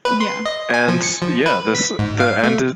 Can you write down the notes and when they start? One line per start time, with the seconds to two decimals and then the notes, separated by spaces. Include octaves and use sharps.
0.05 B4
0.20 C6
0.46 D#5
0.74 G#5
0.88 F3
1.03 C#7
1.22 F3
1.46 B4
1.75 B6
1.99 G#2
2.20 F5
2.43 A3